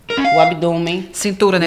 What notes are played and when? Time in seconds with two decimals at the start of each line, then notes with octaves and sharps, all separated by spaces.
0.10 A#4
0.17 C#4
0.25 F5